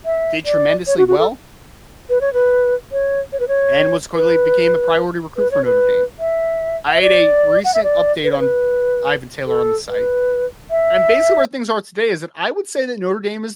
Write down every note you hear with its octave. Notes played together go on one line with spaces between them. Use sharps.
E5
D5
C#5
F#4
F#4
A4
B4
C#5
B4
C#5
C#5
B4
C#5
B4
B4
C#5
B4
E5
F#5
E5
D5
F#5
E5
D5
B4
C#5
B4
A4
B4
E5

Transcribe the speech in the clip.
did tremendously well, and was quickly became a priority recruit for Notre Dame. I had a recent update on Ivan Taylor on the site. And basically, where things are today is that I would say that Notre Dame is